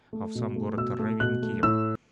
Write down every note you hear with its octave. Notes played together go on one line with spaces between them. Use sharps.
A3
B2
A3
B2 E6
A3
B2 F#6
A3
A2 E6